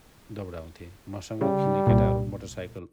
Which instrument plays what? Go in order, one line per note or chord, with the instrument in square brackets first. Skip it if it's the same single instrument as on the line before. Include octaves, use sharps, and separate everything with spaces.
[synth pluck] C#3 [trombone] G3
[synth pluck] C2 A#2